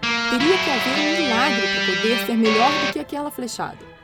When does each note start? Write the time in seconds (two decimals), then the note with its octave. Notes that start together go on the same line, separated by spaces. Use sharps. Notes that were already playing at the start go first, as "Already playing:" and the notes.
0.03 A#3
0.40 F#3 E4
0.95 G3
2.46 G3 C#5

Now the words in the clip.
Teria que haver um milagre para poder ser melhor do que aquela flechada.